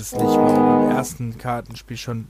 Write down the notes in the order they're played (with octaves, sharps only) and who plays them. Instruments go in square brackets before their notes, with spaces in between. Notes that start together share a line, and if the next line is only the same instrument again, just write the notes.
[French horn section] D#3 G#3 B3